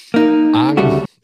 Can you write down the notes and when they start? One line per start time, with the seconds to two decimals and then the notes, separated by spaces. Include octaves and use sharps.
0.14 A#3 D#4
0.77 D2 C#3 G3 A3 F#4